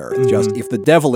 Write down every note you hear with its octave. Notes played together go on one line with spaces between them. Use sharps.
G4